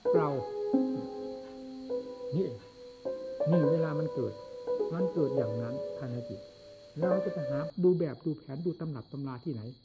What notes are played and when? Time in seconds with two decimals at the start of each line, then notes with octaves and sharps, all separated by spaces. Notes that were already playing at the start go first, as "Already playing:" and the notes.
0.05 B4
0.15 G#4
0.73 C4
1.89 B4
3.05 C5
3.40 D5
3.52 C5
3.63 B4
4.67 B4
4.79 G#4
4.99 B4
5.17 C5
5.37 D5
7.02 C5
7.11 D5